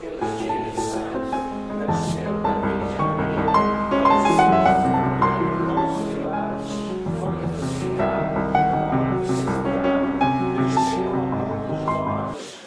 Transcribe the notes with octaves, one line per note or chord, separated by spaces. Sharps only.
A2 G#5
A2
A5
A2
A2 A5
A2
C4
C4 G#5
G#3
G#3
E2 A5
E2
G#3
C2 A5
C2
C2
D#3 C#6
C2
C2
A5
G#3 C6
G#3
C#4
C6
G#3 A5
E3 G#5
F#5
F#2 E5
C2 F#5
C3
A5
C3
C2 C6
E3
E3
C#4 A5
G#3
C#4
G#3 G#5
C#4
G#3
F#3
E2
E2
E2
C3
F#3
C2 E5
D#3
C2
D#3 F#5
D#3
C3
F#3
C3
C2
C#4
C#4
C#4
C3 G#5
F#3
C3
C3 A5
F#3
C3
G#2
G#2
D#3
G#2 C6
G#2